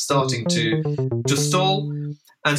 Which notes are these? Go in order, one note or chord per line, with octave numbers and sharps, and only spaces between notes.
D3
C3
A#2
F3
D#3
D#3
D3
C3
A#2
C3
D3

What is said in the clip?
starting to, to stall, and